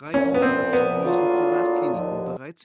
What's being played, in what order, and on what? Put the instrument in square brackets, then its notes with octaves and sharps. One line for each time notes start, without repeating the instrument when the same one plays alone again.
[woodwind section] C2 A#2 F3 [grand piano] C#4
[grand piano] B3
C4
B3
[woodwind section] A2 F#3 A#3 D4 F4
D#2 D3 F3